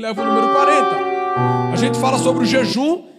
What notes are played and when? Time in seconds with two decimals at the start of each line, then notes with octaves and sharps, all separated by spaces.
0.17 C#4 G4
0.57 F#4
0.96 F#4 G4
1.36 B2
1.75 A#3 D4
2.15 E3
2.54 G3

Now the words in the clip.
leva o número 40. A gente fala sobre o jejum